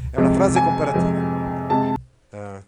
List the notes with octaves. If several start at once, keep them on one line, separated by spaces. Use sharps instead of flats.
F2 C3 G#3
G#5
F2 C3 G#3
C3 G#3 A5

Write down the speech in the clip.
è una frase comparativa, eh,